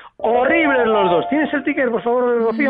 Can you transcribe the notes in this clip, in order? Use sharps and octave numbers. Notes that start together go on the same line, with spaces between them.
D5
C5 E5
D5 F5
F5 A5
E5 G5
F5 A5
D5 F5